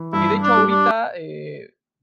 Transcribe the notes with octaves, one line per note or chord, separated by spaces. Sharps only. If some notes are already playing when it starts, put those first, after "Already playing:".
Already playing: E3
G2 E4
D4
G3
D4